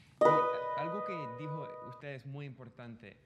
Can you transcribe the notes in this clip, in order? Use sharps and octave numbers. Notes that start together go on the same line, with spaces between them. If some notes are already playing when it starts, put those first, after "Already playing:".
B4 D#5